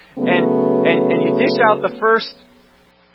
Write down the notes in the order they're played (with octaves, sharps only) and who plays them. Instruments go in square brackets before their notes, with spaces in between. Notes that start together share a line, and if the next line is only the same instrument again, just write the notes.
[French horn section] C#3 F#3 A3 B3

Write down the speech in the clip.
And and and you dish out the first